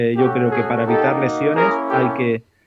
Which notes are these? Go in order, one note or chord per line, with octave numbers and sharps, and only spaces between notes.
A3 C#4 F#4 G4
G#4
A#3 D#4 F#4 G4 A4
A#3 C#4 E4 G#4 A#4
G4 A4